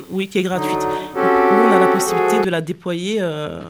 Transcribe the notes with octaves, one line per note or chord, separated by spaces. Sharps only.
D3 F#3 D#4
C4 C#4 F#4 G4 A4
F3 G#3 F#4 G#4 A4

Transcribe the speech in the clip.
Oui, qui est gratuite. Où, où on a la possibilité de la déployer euh,